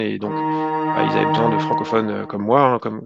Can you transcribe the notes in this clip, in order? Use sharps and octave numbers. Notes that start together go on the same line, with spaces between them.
D#3 A#5